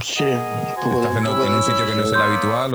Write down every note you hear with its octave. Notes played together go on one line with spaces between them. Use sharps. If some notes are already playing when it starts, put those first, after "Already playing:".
G#4 A#4 D#5 F#5
F#4 C5 G#5
C#4 E4 C#5 E6
A#3 B3 C6 G6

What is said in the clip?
sí, estás en, un sitio que no es el habitual